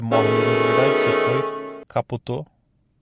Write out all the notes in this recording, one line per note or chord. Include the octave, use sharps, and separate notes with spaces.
B2 D#3 A3 C#4 G#4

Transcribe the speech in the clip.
morre mesmo de verdade, você foi, capotou,